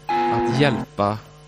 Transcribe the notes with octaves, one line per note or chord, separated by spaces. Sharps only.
B3 F4 G#5
C3 A3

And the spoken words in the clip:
att hjälpa